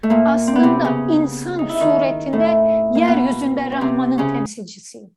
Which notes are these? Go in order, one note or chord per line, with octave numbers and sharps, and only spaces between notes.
A3
A#2 A#3
C4
B3
C3 C4
C#3 C#4
D#4
E4
D#3 D#4
A2 A3
A#3
B2 B3
C#4
C3 C4
C#3 C#4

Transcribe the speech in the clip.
aslında insan suretinde yeryüzünde Rahman'ın temsilcisiyim.